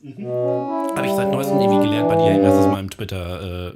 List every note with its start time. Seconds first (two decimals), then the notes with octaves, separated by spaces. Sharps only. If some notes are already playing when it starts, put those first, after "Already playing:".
0.18 B2
0.42 C#4
0.67 E4
0.92 G3
1.17 C#3
1.42 G3
1.66 D4
1.91 E3
2.16 G2
2.41 C#4